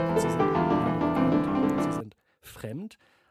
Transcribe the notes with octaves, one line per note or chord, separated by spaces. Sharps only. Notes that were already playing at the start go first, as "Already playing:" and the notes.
Already playing: E3 C5
E2
A4
E3
D3 G4
E2 F4
D3 D4
E3
E2 D4
E3 C4
D3 D4
G2
C4
D3
E3 D4